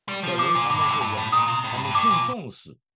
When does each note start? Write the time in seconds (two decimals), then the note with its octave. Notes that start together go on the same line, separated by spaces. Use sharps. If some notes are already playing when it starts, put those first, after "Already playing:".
0.08 G3
0.23 F3
0.39 F3 D6
0.55 A#2
0.70 G2 D6
0.81 A2
0.90 G2
1.01 G2 A5
1.17 A2
1.32 A#2 D#6
1.47 C3
1.64 A2
1.74 G2
1.85 G2
1.94 A2 D6
2.10 A#2